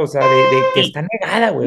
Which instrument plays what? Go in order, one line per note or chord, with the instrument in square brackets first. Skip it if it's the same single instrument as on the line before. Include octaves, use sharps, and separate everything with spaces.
[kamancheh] C5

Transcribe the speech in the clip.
O sea, de, de que está negada, güey.